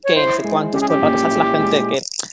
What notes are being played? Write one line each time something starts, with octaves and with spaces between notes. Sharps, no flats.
C#5
E4 C5
G#3
C#4 G4
G#4
G4
A#2
E4
G#3